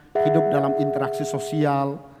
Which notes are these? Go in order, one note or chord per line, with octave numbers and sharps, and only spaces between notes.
G#4 E5 F#5